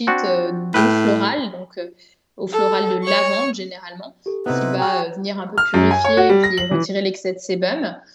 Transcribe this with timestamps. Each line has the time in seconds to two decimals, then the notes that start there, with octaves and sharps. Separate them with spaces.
0.07 C4 D4 F#4
0.74 A2 B4 G5
2.53 A4
3.03 C#5 C#6
4.26 G4 A4
4.46 C3 B3 D#4 E4 B4
4.79 F#4 G#4 G5 C#6 F6
5.58 F6
5.74 F#2
5.91 G#5
6.04 C#5
6.17 F#4
6.29 G3
6.44 A#6
6.58 F#7
6.71 E3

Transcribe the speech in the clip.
euh, d'eau florale, donc eau florale de lavande généralement, qui va venir un peu purifier et puis retirer l'excès de sébum.